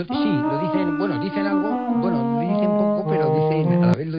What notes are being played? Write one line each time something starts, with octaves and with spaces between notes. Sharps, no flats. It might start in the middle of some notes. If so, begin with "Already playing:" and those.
B3
D4
D#4
D4
D4
D4
D4
B3
A#3
G#3
D#3
F3